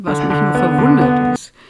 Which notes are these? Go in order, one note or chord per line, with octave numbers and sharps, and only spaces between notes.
D3
D3
B3
D3
B3